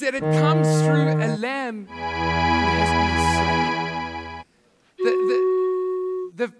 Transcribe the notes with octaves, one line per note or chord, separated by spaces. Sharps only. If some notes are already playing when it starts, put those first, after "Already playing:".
D#3
E2 G#5 B5 D7
F#4